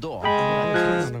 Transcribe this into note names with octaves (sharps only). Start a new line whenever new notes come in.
G#3 G#4 G5 B5
F3 F#6 G#6